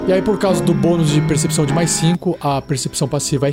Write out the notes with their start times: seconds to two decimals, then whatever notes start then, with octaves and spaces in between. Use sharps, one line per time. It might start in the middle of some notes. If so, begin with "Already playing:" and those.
Already playing: D3 F3 G#3 C4 D#4 A#4
0.49 A#2 F3 G#3 C4 F4 C5
0.63 G3
0.78 G3
0.94 F3
1.08 G2 D#3 F3 G#3
1.67 D2 C3 F3 G#3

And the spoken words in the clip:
E aí, por causa do bônus de percepção de mais 5, a percepção passiva é